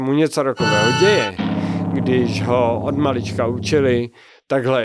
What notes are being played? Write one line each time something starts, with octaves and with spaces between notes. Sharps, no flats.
G2 B2 D3 D#3 F#3 A4 F#6
F2 G#2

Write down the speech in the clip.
mu něco takového děje, když ho od malička učili, takhle